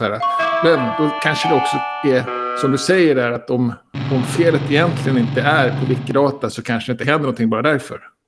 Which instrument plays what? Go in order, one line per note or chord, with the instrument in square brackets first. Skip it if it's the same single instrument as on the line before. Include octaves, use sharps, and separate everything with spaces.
[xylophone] F5 C#6
[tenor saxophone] E4 [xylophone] E5 D6
[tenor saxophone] D4
[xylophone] F#5 G#5 G7
[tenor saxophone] B2
[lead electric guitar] A#2 C#3